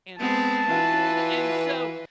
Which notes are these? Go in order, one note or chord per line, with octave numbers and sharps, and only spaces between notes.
G#3 B3 C4 A5
E3 F4 F#4 B4